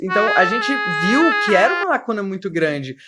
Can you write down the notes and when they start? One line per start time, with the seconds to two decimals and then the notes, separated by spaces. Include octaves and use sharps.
0.10 F#4
0.27 G#4
0.38 A4
0.50 A4
0.61 G#4
1.21 A4
1.32 G#4
1.49 E4
1.67 F4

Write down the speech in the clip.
Então, a gente viu que era uma lacuna muito grande.